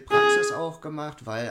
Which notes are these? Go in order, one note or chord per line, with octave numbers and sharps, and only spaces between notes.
G#4